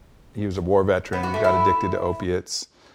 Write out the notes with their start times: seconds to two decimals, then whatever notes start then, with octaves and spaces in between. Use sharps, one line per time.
1.13 B3
1.23 F#4
1.34 A3
1.44 E4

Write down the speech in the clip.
he was a war veteran, got addicted to opiates.